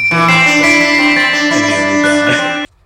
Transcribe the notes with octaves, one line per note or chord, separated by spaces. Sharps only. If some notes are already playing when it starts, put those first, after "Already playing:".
Already playing: D7
E3
C4 C7 E7
D4
E4 B6 D7
D4 B6
C7
C4 B6
C4 A6
D4
E4
E4
D4
D4
D4 F#6
D4 F#6
C4